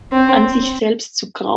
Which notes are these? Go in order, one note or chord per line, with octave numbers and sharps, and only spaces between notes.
C4